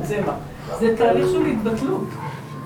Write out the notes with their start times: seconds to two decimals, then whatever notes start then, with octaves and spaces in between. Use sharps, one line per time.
1.00 A#4
1.05 C#5
1.10 F#4